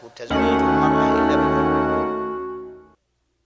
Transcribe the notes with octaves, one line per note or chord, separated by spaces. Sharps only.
D#2 D#3 A3 C#4 F#4 F#5